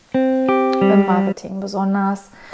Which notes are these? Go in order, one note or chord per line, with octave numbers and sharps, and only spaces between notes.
C4
G4
G3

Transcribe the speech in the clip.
im Marketing besonders,